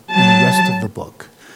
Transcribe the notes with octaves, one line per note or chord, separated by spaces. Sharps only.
F#3 A5